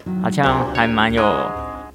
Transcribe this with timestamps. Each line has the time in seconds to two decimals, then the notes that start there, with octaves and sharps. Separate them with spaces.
0.06 D#3 F#3 E4
0.43 A#1 A#2 D4 F#4 G4
0.75 C#5
1.17 G#2 G#3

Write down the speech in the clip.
好像还蛮有，